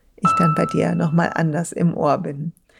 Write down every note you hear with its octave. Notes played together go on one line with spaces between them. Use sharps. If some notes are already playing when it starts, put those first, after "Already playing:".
E6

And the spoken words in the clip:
ich dann bei dir nochmal anders im Ohr bin.